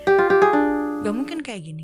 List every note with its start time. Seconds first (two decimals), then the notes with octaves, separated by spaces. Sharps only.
0.07 G4
0.18 F4
0.30 G4
0.42 G#4
0.53 D4